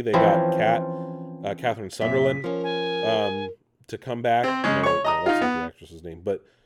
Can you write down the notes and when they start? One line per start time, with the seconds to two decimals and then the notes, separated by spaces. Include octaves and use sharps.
0.14 E3 F3 C4 C#4
2.01 F#2 A#2 E5 B6
2.44 F3 C#4 A#4
2.63 G#5
4.44 C4 C5
4.64 C#3 G#3
4.83 C#5 C#6
5.05 D#5 A#5 D#6
5.26 D#4 F4
5.42 B3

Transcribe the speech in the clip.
They got Kat, uh, Catherine Sunderland, um, to come back. No, wait, no, that's not the actress's name, but